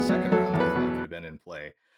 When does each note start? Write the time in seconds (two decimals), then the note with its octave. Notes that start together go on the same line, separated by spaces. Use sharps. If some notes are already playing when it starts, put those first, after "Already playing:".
Already playing: D2 B3 G#4
0.09 F#3
0.32 F#3 A4
0.54 E2
0.60 B4
0.76 B2